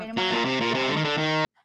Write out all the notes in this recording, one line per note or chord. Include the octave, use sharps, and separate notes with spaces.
F#3
A#2
C3
A#2
C3
D3
D#3
D3
D#3